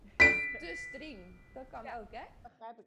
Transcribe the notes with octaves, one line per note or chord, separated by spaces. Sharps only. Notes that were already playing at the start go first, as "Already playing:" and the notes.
B6 D7